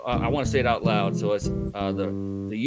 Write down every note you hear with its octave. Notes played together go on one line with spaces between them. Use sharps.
C#2 G2 B2 D#3
D#2 A2
B2 E3 F3 G#3
F#1 B1 E3 G3
G2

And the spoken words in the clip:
Uh, I want to say it out loud. So it's uh, the the